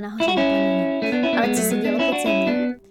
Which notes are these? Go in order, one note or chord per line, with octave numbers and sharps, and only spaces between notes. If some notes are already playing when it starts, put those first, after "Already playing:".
E4
F#4
C#4 E4
A3 C#4
B3 D4
C#4 E4
B3 D4
G#3 B3
F#3 A3
G#3 B3
B3 D4
C#4 E4
D4 F#4
C#4 E4
B3 D4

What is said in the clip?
nahoře na planině. Ale co se dělo pod zemí?